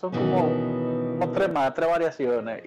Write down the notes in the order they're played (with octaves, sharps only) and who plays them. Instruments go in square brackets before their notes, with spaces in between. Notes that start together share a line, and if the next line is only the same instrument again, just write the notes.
[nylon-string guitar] B2 D#3 E3 B3 C#4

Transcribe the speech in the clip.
son como, como tres más, tres variaciones.